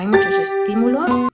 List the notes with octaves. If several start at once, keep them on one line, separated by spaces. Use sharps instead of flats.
G4 A6
B3 C6